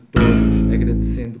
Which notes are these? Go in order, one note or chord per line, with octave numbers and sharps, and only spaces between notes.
A1 G#2